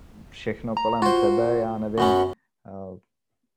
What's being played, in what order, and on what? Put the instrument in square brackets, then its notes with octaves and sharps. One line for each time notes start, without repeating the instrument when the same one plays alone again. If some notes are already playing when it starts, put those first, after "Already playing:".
[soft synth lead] A#5
[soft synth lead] F4 [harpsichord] F#4 C5
[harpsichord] F#2 B3 C#4 [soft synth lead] F#4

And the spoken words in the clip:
všechno kolem tebe, já nevím, uh,